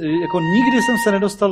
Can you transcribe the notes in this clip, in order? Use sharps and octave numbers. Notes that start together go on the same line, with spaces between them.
A#5